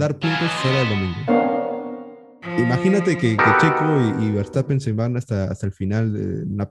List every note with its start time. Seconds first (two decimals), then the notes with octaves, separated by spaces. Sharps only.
0.23 E3 F#3 F5 G#5 A5
0.43 D#5 A5
0.59 C#4 C6
0.71 B3
1.28 B3 C4 D4 A#4 C#5 F5
2.42 F3
3.38 B3 D#4 F#4 G4 A4 A#4